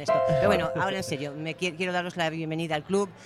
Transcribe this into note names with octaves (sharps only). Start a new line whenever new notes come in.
C5 E5 F5 C6